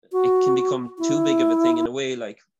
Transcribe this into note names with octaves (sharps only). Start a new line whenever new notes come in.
F#4
E4